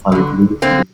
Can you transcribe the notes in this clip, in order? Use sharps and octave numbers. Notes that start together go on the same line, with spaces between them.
G2 D3
D3 A#3 C4